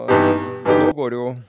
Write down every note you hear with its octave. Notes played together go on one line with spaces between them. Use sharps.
G2 E3 B3 D#4 G4
G2 E3 B3 D#4 G4